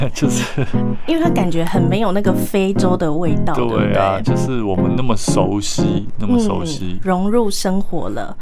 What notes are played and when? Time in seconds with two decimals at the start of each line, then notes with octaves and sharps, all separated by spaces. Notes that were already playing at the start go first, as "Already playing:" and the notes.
0.24 B2 G#3 B3
0.74 B2 G#3 B3
1.25 C2 C3 F3 A#3
1.75 C2 C3 F3 A#3
2.25 A#2 G3 C4 D#4
2.76 A#2 G3 C4 D#4
3.27 E2 B2 G#3
3.77 E2 B2 G#3
4.27 C3 F3 G#3 C4
4.78 C3 F3 G#3 C4
5.28 D#2 D3 F3 G#3 C#4
5.78 D#2 D3 F3 G#3 C#4